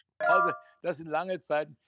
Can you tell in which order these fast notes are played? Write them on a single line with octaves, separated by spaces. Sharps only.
D#5 F5 F6 B5 D6